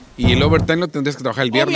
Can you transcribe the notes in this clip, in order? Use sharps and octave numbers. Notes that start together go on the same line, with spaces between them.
G1 F#2 A2 F3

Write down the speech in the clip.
y el overtime lo tendrías que trabajar el viernes.